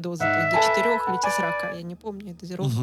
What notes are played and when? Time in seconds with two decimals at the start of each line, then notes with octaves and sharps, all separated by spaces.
0.20 G#2 E5 F#5
0.54 A4 B4 G#5 A5
1.07 F#5
1.24 D5 G#5